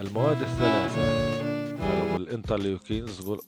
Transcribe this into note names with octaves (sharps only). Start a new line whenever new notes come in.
B2 E4
C#4 E4 F#4
A#2 D3 C#5
D4
E3 G3 G#4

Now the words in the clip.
المواد الثلاثة وال interleukins